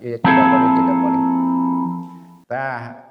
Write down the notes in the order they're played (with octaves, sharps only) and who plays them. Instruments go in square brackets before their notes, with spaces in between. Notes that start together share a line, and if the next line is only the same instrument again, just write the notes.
[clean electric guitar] F3 A#3 C4 E4 G#4 A4